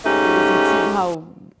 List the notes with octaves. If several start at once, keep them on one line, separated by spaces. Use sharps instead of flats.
G#2 A3 C#4 D#4 G4